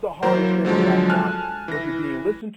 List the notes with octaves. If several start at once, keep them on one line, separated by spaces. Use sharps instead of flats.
E3 F#3 A#3 A#4 C5
D3 F3 F#3 G#3
G#5 A5 F6 F#6
E3 A#6